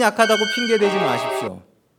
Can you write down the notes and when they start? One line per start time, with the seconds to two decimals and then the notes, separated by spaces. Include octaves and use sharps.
0.21 F#6 G6 C#7
0.81 D#4 G4 G#4 C#5 E5